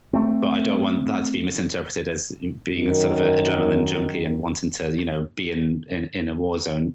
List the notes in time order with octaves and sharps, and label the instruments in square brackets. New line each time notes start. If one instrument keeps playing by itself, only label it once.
[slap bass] A3 C4
[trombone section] F#2 D#3